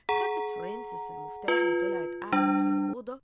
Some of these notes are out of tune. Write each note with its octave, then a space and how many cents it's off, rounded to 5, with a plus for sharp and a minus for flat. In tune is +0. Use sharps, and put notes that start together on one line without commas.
G#4 +30 F#5 +0 A#5 +0
F4 +0 B4 +0
G3 +0 D4 +0